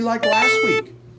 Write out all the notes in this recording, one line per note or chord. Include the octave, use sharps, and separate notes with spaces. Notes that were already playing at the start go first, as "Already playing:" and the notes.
D5
A5
A4